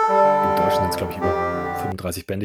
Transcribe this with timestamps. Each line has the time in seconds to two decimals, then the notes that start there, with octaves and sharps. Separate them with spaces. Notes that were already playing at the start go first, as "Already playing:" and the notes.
Already playing: A4
0.09 G3
0.24 D3
0.41 G3
0.57 F2
0.73 F2
0.88 F2
1.05 F2
1.20 F2 G4
1.36 F2
1.53 D3